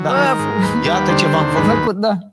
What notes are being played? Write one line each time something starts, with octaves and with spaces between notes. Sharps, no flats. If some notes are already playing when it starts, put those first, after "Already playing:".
Already playing: F#3
D#3 A#4
G#2
D#2 B4
G3
D3 C5
D#2
G#2 B4